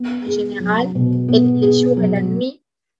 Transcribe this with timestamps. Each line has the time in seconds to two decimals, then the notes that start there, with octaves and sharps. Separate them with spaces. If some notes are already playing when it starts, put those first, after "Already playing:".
Already playing: B3
0.26 G#4
0.60 F#3
0.95 B2
1.28 B3
1.63 G#4
1.97 F#3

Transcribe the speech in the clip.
en général, et les jours et la nuit.